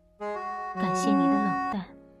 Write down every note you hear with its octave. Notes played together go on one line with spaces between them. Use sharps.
G#3 G#4
F#4
F#3 F#4
C#4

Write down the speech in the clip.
感谢你的冷淡，